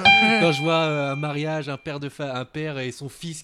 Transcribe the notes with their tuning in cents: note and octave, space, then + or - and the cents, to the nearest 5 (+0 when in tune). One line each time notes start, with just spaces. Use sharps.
G5 +20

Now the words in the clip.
quand je vois euh, un mariage, un père, de fa- un père et son fils